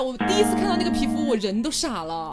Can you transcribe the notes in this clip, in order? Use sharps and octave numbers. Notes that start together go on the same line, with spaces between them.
G#2 A#3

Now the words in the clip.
我第一次看到那个皮肤，我人都傻了。